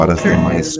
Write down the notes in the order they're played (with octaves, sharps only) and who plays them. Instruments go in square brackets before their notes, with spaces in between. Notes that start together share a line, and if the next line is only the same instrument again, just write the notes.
[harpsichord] D#3
A#2
F#2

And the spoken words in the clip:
para certeza. as demais